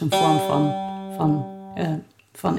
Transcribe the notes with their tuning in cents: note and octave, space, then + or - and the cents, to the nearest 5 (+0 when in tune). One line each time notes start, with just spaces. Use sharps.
G3 -25